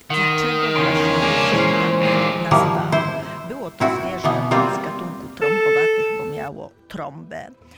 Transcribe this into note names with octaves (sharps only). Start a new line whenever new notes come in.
D#3 F#5 C6
E2 C#3 C#4 G5 C6
G#3 A#3 D4
A#2 E3 G#3 C5
D#2 A#2 C5
D#3 F3 G3 A#3 E4
E4 C5
C4 E4 F#4
B2 E3 B3
G3 A#3 C4 F4
A4